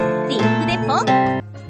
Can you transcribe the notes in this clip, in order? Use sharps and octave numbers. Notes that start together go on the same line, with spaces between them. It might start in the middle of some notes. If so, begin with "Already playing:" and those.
Already playing: D3 F3 A3
A#2 A3 A4
C3 G3